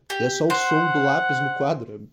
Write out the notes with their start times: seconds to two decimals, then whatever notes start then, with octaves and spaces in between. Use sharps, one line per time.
0.10 G4
0.50 C5 F#5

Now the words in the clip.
E é só o som do lápis no quadro.